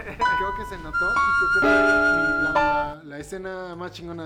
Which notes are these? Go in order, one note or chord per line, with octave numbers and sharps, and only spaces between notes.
B5 F#6
F6
C#6
D4 G#4 E5
D5 A5